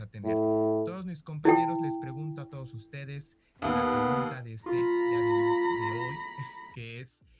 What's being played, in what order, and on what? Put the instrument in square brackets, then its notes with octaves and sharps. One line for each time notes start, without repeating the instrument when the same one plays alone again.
[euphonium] A2
[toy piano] E4 G5
[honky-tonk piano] D#2 [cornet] B3
[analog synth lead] F4 [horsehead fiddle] A#5 B5